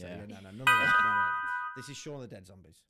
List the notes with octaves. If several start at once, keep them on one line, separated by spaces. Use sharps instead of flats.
B5 D#6 F#6 G6